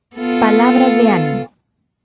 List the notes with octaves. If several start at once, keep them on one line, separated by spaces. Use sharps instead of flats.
B3 F4 A4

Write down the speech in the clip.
Palabras de ánimo.